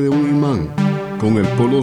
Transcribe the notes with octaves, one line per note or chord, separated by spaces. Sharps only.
D3 E3
D3 G3
B2 G3